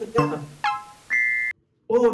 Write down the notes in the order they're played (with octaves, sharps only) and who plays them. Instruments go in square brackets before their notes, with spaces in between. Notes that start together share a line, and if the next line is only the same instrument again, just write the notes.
[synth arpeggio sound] D3 C6 E7
G#5 C6 E6
[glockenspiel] A6 B6 C7